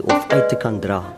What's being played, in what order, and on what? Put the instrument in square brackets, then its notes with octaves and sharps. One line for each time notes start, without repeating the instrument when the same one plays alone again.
[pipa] C4 D4
[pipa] G#3 [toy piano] G#4 B4 D5